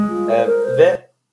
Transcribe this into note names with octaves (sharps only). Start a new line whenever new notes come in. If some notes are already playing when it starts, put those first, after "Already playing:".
Already playing: G#3
F4
C#5
C5
A#4
C5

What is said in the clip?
E, ve